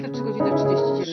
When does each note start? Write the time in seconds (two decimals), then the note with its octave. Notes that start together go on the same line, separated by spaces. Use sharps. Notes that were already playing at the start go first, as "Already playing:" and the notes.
Already playing: C#3
0.14 B3
0.40 C#3 D#4
0.52 E4
0.64 C#3 G#4
0.78 A#4